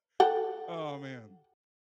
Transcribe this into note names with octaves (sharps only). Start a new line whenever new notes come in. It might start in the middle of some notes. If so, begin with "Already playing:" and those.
A4 F#5 G5